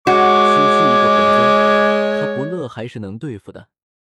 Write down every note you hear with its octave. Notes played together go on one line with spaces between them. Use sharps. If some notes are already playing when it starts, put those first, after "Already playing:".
G#3 F#4 C#5 D6